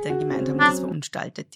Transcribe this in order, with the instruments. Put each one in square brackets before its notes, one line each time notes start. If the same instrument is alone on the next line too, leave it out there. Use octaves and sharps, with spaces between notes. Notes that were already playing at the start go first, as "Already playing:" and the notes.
Already playing: [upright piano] G#4
F#4
C#4
C4
[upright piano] F#3 [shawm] D4